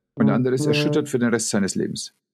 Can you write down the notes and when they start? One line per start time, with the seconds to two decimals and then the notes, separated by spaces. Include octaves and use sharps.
0.19 C#3
0.60 D3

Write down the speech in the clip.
Und der andere ist erschüttert für den Rest seines Lebens.